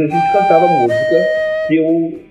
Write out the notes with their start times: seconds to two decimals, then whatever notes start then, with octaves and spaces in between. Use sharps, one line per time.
0.12 G5
0.88 D#5